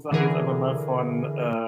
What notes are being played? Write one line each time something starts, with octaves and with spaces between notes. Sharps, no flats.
D3 E3 G#4 A#4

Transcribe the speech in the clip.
sage ich jetzt einfach mal, von äh,